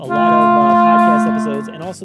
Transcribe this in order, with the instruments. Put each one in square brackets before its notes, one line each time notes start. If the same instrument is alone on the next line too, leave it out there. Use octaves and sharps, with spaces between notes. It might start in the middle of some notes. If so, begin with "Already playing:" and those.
[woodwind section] A3 [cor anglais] F4